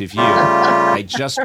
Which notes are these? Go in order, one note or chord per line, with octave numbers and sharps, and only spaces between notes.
C#3 G3 A3 F4 G4